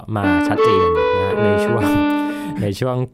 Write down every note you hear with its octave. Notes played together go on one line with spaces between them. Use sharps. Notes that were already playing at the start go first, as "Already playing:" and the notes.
D4
A4 C#6
B4
G#3
D4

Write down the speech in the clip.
มาชัดเจนนะในช่วงในช่วง